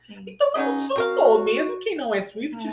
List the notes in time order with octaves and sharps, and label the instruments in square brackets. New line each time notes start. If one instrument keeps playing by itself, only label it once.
[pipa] C#3 F#3 D#4 [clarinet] C#4
[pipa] C4 A#4 F5 [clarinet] F#4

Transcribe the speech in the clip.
Sim. Todo mundo surtou, mesmo quem não é Swift, É.